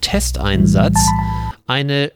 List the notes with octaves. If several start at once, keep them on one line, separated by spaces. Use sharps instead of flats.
B1
A2 E3 G3
B1 A5
B5
A5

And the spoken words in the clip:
Testeinsatz eine